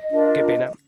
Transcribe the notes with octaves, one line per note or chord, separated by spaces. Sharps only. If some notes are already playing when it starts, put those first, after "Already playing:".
Already playing: D#5
D4 F4 A#4